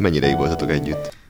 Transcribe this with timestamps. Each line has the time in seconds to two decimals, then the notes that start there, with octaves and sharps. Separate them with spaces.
0.23 E2 F#5
0.58 D3 A3
0.92 D5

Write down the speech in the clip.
mennyire ideig voltatok együtt?